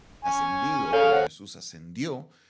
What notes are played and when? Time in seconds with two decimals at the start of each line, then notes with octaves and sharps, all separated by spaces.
0.25 G#5 C#6
0.93 A4 C#5 F5
1.12 C5 C#5 F#5